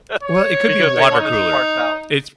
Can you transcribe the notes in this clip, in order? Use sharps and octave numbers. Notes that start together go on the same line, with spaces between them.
C#5
D#4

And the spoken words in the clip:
Well, it could be water cooler. It's.